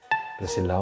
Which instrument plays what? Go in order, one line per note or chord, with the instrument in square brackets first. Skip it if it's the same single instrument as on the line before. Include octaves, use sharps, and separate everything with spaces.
[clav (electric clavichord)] A5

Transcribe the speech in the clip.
Recelaba